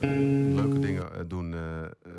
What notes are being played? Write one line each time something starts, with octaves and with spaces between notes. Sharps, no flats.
C#3